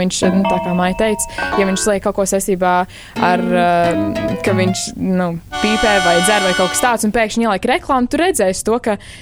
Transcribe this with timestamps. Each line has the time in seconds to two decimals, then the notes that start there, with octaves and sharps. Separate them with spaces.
0.23 F#3 G3 E4 G5
0.44 E5 A#5 E7
1.38 F#3 C#4 F#6 G6 E7
1.52 E4 F#4 A4
3.16 A#3 C4 A4
3.84 D#4 E4
4.15 D#4 E4 E5
4.28 C4 B4
4.46 A2 G#3 F#4
4.67 F5
5.53 D4 F#4 F#5